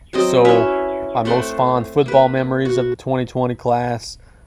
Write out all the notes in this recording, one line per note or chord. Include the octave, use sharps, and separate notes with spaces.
F#3 C4 D#5
C#4 E4 B4 E5
A3 C4 F#5 C6
A#3 B4
F#4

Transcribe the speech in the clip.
so, my most fond football memories of the 2020 class.